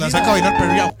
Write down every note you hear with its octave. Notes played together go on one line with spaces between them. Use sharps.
F#2 G#5
A5
A3
G#5
F#2 A5
G#5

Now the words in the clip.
la saca a a- bailar perreado.